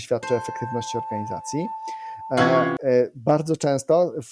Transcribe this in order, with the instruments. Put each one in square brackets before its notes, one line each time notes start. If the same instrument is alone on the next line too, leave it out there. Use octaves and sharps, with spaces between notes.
[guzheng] C5 [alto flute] A5
[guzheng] C3 E3 F#4 [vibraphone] C#4 F4 [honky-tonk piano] F5 C#6 G#6